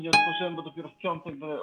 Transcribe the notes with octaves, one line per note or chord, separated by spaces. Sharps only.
G#5